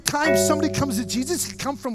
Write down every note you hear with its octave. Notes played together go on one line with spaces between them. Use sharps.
G2 G3 F#4 C#5 E5